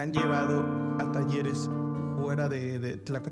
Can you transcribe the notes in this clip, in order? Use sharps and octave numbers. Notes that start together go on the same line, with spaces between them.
D3 A#3 C4 D4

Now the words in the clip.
han llevado a talleres fuera de, de